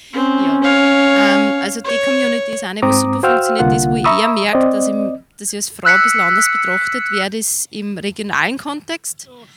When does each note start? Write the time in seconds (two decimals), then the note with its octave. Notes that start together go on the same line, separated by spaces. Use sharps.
0.13 C4 C#4
0.64 C#5 F5
1.85 C#5
2.82 G#2 C4 A#5 D6 D#6
3.23 F#4 C5 F5 G5 E6 F6
3.59 C2 D3 A#3 F4 F#5
4.04 E5 A#5 B5 C#6 D#6 E6
4.53 C4 D5 D#5
5.85 E6 F#6 B6 C#7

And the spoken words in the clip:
Ja. Ähm, also die Community ist eine, wo super funktioniert. Das, wo ich eher merke, dass ich, dass ich als Frau ein bisschen anders betrachtet werde, ist im regionalen Kontext.